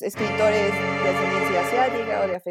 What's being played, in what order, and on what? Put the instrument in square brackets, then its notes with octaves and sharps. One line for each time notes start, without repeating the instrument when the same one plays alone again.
[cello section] F#2 C#3 A4 D5 F5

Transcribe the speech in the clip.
escritores de ascendencia asiática o de,